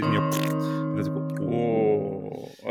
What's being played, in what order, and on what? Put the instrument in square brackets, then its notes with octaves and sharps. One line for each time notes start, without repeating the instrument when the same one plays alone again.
[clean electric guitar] D#3 [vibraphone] C4 C#5